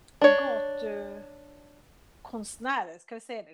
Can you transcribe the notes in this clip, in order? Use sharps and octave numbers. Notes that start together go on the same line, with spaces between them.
D4 C#5